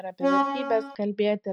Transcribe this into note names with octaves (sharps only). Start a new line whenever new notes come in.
C#4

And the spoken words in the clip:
ir apie vertybės kalbėti,